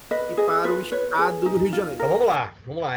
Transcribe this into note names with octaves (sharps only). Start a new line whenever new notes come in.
B4 D#5
G#4 D#5
F4 B4
B4 C#5
G#4
D#4
F4
A#4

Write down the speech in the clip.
e para o estado do Rio de Janeiro? Então vamos lá, vamos lá.